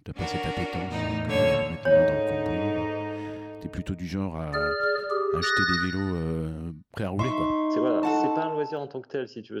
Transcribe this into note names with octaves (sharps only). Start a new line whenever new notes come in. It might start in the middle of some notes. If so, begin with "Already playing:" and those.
C#4 D4 F#4 A#4
E2 A2 D#4
A#2 D3 C#5 E6
G#2 D#4 A4 C#5
G#4 D5 F6
G4 G#4
D#6 F#6 A6 A#6
D#4 E5 C6 C#6
A4 F#5 A5